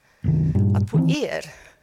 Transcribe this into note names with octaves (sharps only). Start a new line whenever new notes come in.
F#1 C2 D#3
G2 A#2 G3
D#3 E3 G#3 C4